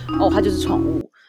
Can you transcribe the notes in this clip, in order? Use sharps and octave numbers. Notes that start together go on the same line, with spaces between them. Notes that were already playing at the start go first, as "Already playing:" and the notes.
Already playing: B2
D#4
E2 C#4 E4
D#4 F#4
E2
B2 C#4 E4